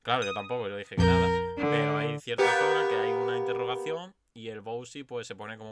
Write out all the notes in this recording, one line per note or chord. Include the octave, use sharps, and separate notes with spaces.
D#6
A#1 F2 A#4 G6
D3
A#3 B3 G4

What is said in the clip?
Claro, yo tampoco, yo dije que nada. Pero hay cierta zona que hay una interrogación y el Bowsy pues se pone como